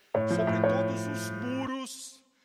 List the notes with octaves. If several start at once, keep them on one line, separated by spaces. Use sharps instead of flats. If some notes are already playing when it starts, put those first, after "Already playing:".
A2 C#5
F3
E5
A2
A2 C#5